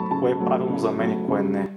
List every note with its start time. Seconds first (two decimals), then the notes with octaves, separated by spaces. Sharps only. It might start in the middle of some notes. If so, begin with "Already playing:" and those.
Already playing: F#3 A3 A5 B5 C#6
0.11 C#3 A5
0.40 F#3 A3
0.70 C#3
0.99 F#3 A3
1.28 C#3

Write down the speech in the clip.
кое е правилно за мен и кое не.